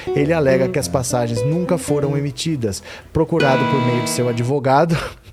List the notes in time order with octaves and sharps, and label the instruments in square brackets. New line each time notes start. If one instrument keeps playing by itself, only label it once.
[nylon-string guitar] F#4
E2
F#3
F2
D4
B4
C4
D4
D#3
[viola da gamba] D#3 A#3 E4 [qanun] B4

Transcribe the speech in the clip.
Ele alega que as passagens nunca foram emitidas. Procurado por meio de seu advogado,